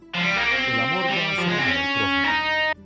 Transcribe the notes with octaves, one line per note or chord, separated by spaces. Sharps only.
F3
G3
A#3
C4
G3
F3
G#3
C4
C#4
D#4